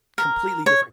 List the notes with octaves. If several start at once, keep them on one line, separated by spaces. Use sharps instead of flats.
A#4
C#5